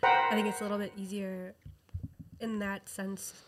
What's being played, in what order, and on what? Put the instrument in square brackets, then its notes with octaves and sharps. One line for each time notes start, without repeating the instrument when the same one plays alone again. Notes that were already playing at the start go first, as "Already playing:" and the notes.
[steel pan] A#4 C5 F#5 G5 A#5 B5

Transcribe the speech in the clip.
I think it's a little bit easier in that sense.